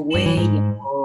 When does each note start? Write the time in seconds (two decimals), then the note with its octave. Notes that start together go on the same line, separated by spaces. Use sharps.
0.15 G2
0.26 E3
0.37 G#2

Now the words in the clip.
huella